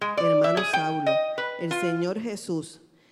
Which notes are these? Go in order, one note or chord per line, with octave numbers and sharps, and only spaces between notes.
G#3
D5
E5
G#4
G5
D#5
B4
F4